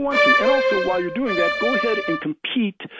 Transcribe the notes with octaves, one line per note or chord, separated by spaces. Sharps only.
D5
C5
D5
D5